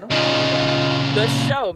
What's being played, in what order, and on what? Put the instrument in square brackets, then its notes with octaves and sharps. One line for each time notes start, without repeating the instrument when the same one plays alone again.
[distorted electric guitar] A#2 C#3 [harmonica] D#4 F4